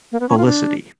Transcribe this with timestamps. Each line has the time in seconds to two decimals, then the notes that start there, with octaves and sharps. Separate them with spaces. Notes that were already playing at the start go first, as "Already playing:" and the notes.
0.12 A#3
0.20 B3
0.29 C#4
0.37 F4
0.46 D4